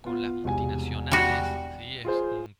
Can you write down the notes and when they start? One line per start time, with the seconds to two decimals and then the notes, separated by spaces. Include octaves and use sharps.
0.05 B3 F4
0.44 E1 C2 G#5
1.12 G3 F#4
2.05 F4 G#4 C5